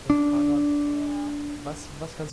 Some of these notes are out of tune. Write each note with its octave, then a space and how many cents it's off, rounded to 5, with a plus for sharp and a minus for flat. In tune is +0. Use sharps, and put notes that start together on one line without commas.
D4 -10